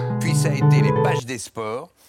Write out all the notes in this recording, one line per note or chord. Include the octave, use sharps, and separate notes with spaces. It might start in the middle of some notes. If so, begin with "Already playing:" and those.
Already playing: B2 G#4
G#3
D3
G#3
D3 A4
G#3 G#4
B4
B2 A4